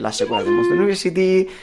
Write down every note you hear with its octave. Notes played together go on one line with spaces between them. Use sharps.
B4
E4
A#5
A#4
F4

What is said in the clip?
las secuelas de Monster University,